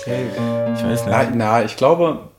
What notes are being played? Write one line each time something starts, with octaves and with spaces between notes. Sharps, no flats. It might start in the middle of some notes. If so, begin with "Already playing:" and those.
Already playing: C#5
G2
A#2 D5
A#3
A#2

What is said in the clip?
safe. Ich weiß nicht. Na, na, ich glaube,